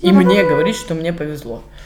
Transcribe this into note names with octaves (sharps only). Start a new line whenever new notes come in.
F4
C#4
B4
B4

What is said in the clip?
И мне говорить, что мне повезло.